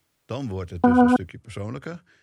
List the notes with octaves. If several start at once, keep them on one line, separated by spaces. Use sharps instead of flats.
B3